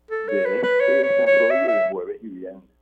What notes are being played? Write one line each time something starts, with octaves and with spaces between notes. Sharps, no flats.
A4
C#5
B4
B4
C#5
C#5
C#5
E5
E5